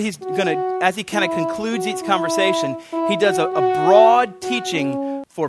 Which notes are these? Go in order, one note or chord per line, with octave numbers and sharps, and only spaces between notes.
F#4
E4
F#4
E4
E4
F#4
F#4
F#4
C#4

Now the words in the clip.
he's going to, as he kind of concludes each conversation, he does a, a broad teaching for